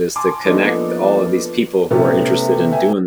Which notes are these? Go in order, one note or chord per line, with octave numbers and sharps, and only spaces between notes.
G#5 A5 C6 D6
F3 A#3 B3 D4 D#4 A4
C3 A3 B3 C#4 E4 G4
E5 G5 G#5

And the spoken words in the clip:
is to connect all of these people who are interested in doing